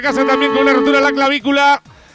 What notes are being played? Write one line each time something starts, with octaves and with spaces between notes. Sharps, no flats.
C#4 A4